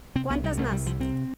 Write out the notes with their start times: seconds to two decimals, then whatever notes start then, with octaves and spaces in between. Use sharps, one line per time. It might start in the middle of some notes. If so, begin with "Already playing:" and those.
0.15 C3 C4
0.30 C2 B3
0.44 C3 G3
0.57 C2 A3
0.71 C3 G3
0.86 C2 F3
1.00 C3 C4